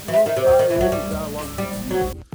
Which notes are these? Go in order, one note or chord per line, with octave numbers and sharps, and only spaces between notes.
E3
D#3
C3
B2
D#3
E3
F#3
G3
G3
F#3